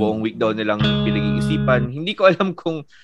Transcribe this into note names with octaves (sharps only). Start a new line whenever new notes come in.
C#2 G#3